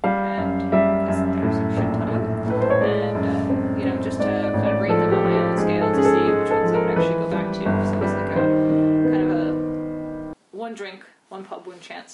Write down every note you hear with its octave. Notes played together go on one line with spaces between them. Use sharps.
G3 F5
F#2
G3 E5
F#2
A2
A#1
A2
A2 B4
C5
C#5
G#3 D5
F#2
C4
C4
G#2 D5
D5
A1
D5
F3 A4
G4
F3
G4
G#2 G#4
A4
C#4 G#4
A4
G#3 G#4
A4
F3
A#4
E3 B4
G3
G1
G3
D#3 C5
D#3
B3